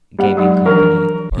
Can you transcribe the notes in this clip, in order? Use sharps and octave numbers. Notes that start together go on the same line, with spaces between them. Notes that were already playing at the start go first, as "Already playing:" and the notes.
G3 F#5
F#3 G#3 D#4
E3 F3 D4 A#4